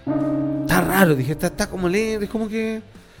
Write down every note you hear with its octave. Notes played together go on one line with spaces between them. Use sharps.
C#3 D4 D#4